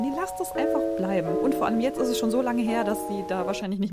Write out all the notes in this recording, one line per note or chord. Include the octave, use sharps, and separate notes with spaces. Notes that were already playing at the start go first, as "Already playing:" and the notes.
Already playing: C#5 F#5 A#5
E4 A4 C#5 E5
D#4 F#4 A4 D5 F5
F4 A4 D5
D#4 F#4 A#4 D#5 G#5
D4 F#4 B4 D#5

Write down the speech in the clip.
Nee, lasst das einfach bleiben. Und vor allem jetzt ist es schon so lange her, dass sie da wahrscheinlich nicht